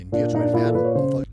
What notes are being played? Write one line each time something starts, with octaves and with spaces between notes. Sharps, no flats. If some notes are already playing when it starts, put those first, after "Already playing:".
A#2 D4
A#2 D#4
D4
A#2 E4
A4
A#2 B4
C#5
C#3 C5